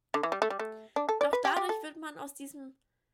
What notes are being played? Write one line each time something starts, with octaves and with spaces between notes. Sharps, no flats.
D3
E3
G3
A3
G3
A3
D4
A4
D5
B4
G4
G4
A4